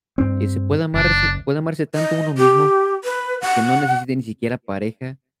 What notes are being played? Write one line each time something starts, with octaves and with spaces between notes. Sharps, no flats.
G2 C4
F#1 D4
D#5
G4
B4
F#5